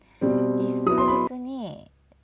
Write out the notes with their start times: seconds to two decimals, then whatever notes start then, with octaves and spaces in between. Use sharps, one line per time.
0.21 B2 G3 C4
0.86 F#3 B3 E4 D#6
0.98 C6
1.08 B5